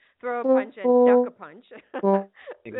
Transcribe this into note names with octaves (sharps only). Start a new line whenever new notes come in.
C4
B3
G3